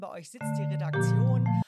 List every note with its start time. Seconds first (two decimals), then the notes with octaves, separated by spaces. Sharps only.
0.41 D3 A3
0.93 A#2 F3 A#3 G4
1.46 F3 A3